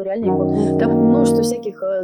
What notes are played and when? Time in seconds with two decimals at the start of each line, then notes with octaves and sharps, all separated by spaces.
0.23 F#2 F#3
0.28 D#3
0.53 G#3
0.83 A#3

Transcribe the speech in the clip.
реально iPhone. Там множество всяких э,